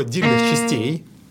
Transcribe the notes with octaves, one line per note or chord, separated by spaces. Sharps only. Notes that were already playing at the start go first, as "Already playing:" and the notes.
A#3